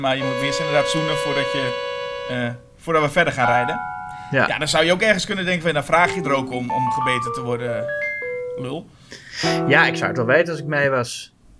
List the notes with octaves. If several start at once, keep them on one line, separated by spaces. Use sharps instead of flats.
B4 C#5
F#5 G#5 B5 F6 F#6 C#7
G4
C4
C#7
A5
C#6
D6
A#4
D5
G#6
C7
B4
E3 F#4 E5